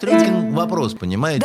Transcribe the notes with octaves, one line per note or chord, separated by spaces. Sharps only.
A3 E4